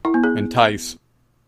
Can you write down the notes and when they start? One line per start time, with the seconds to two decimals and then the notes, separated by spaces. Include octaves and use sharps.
0.05 E4
0.14 B3
0.24 G#4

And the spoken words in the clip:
entice